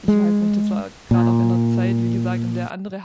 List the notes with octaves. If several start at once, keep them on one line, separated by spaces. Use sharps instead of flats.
G#3
A#2